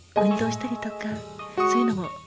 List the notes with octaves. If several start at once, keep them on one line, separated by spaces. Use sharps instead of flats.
G#3 A3 D#5 G#5
G#3 F#4 C#6 D#6